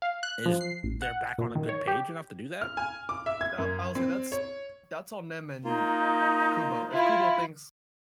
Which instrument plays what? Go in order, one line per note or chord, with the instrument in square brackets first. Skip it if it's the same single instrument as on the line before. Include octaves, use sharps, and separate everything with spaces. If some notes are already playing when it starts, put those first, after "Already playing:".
[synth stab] F5
F#6
F3
C7
A1
F#5
A#2
D#3
C#5
G4
[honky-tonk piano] F6
G#5
D6
E5
G#6
F#2
C4
C#5
[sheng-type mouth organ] A#3 F4 [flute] D#4
[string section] E4 [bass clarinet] F4